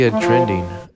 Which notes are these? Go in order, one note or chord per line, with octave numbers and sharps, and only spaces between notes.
G#2
A3
F3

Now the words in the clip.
it trending